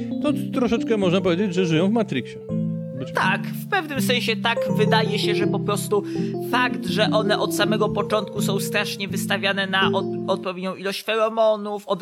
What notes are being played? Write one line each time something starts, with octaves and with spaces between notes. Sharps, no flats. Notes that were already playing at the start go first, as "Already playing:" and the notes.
Already playing: A#2 A#3 C4
C4
C4
C3 G3 D4
C4
D4
A2 G3 D4
A#4
A4
A#4
C3 G3 A4
A2 E3 A3 C5
D3 F3 A3
C3 G3
C5
C3 E3 G3 A#4
A4
G4
F4
C3 E3 G3 E4
C3 F3 A3 G4
F4
C4
A#3
A2 E3 G3 C4
D4
G4
F4
E4
C3 E3 A3 F4
A4
A#4
C5
A#4
C3 E3 A3
A#2 F3 A3
A#2 F3 A3 G4
F4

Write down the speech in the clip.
to t- troszeczkę można powiedzieć, że żyją w Matrixie. Być Tak, w pewnym sensie tak wydaje się, że po prostu fakt, że one od samego początku są strasznie wystawiane na od, odpowiednią ilość feromonów, od